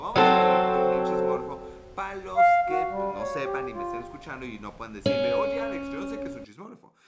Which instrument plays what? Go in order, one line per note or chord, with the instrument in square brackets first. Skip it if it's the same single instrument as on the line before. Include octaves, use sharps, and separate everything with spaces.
[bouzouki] F#3 C4 A4
[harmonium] F5
F#4
G3
C#5
G4
F4
[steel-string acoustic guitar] C#4